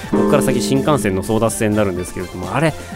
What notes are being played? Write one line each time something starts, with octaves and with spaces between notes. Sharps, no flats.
G#3 D#4 G4 A4 C5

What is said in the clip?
ここから先新幹線の争奪戦になるんですけれども、あれ、